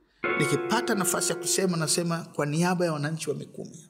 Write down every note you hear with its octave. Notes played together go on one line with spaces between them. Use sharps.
F4 F#4 A4 B4 C#5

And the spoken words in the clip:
Nikipata nafasi ya kusema nasema kwa niaba ya wananchi wa mikumi.